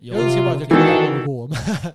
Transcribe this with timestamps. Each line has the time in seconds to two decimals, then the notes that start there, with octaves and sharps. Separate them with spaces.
0.15 C3 F4
0.71 D#3 E3 D4 D#4 F#4 A4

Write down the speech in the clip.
Jag, jag- önskar bara jag att jag kunde inte ha någon att gå med.